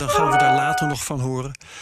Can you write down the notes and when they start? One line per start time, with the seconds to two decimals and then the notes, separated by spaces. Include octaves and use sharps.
0.08 D5
0.13 G#4
0.19 A#4
0.25 D#4
0.31 F#5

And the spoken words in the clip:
dan gaan we daar later nog van horen,